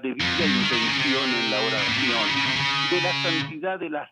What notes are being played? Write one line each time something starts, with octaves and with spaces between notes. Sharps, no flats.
F2
G2
D#3
D#3
C3
C#3
C3
C#3
A#2
C3
F3
D#3
C#3
C#3
C3
C#3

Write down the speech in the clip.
debida intención en la oración, de la santidad de las